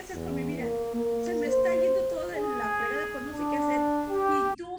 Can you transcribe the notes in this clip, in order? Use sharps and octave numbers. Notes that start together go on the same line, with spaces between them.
E2
A#3
A#3
C5
G#4
D4
G4